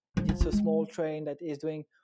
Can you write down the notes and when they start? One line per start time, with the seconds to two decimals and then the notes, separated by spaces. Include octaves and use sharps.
0.17 F3
0.29 F3
0.41 F4
0.53 G#3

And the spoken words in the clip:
and it's a small train that is doing